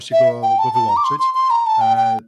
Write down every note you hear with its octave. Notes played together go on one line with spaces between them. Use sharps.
E5
G5
A5
A5
A#5
D6
C6
C6
C6
A#5
A5
G5
G5